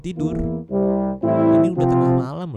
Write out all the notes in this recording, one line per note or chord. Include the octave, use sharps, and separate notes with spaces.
E2 E3 A#3 E4
C2 C3 G3
A2 E3 G3 C4 E4
C3 F3 C4 F4